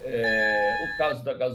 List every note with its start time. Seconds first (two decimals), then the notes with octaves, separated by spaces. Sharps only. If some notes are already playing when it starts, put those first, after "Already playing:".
0.24 G#5 A6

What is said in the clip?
É, o caso da gasolina,